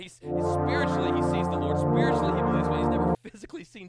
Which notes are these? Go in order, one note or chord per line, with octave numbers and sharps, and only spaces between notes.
F2 D3 F3
D#2 D3 F3 A#3